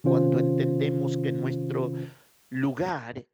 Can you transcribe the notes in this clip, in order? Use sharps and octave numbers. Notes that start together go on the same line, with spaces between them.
C3 D#3 C#4 F4 C5